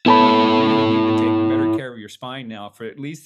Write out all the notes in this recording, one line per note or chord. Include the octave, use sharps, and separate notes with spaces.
B3 E4 A4 C#5 A5 B5